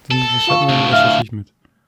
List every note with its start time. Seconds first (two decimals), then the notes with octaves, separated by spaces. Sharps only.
0.11 A4
0.47 F4 F5 C#6
0.69 D2 A2
0.92 E5 F5 F6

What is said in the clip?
Dann, dann schreibt mir dann recherchiere ich mit.